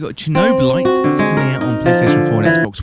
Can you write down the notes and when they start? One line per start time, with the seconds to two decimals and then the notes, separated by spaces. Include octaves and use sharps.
0.35 C4
0.85 F#4
1.04 D3
1.19 G#3
1.37 A#4
1.61 D#4
1.86 F3
2.06 D3
2.45 E3